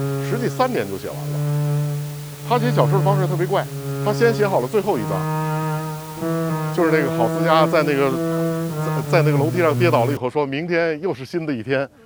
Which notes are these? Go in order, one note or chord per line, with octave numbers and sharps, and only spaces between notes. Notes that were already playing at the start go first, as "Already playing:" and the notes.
Already playing: C#3
D3
D3
C#3
D#3
E3
D#3
E3
E3
D#3
D3
B2
B2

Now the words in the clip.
实际三年就写完了。她写小说的方式特别怪，她先写好了最后一章，哦，就是那个郝思嘉在那个在在那个楼梯上跌倒了以后，说明天又是新的一天，